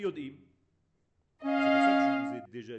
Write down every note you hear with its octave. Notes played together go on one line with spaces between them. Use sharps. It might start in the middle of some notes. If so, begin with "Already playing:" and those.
C#4 D#5 F5